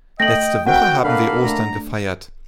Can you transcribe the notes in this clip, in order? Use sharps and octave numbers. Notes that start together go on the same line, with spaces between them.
A3 D#5 G5 A#6 F#7
C4 F#4 A#4 E5 F#5 G5
A#3 D4 A4 B4 D#5 F5 B5
A3 D4 A#5